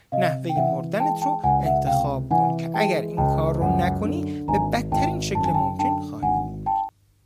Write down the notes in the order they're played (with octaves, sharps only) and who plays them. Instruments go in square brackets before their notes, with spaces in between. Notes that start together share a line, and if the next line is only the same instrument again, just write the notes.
[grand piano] C3 [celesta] D#5 F5
[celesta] G5
[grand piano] E3 [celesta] E5 F#5
[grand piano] G#3 [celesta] G5 A5
[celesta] G5 A5
[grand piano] C#2 [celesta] F#5 G#5
[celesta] E5 F#5
[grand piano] C3 [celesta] F5 G5
[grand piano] E3 [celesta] F#5 G#5
[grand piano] G#3 [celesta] G5 A5
[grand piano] C#2 [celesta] G5 A5
[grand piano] F#2 [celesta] F#5 G#5
[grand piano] D3
[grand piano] G#1 [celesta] G#5 A#5
[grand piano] G#1 [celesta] G5 A5
[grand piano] F#2 [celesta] A5
[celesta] G#5
G5 A5
[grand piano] D3 [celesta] G5 A5
[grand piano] G#1 [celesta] F#5 G#5
[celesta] G5 A5